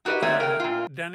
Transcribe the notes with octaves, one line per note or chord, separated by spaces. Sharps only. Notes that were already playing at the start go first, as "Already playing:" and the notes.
D#4 F#4 G4 A#4 B4 D#5
A3 A#3 C4 C#5 D#5 E5
A#4 G5
A#2 F4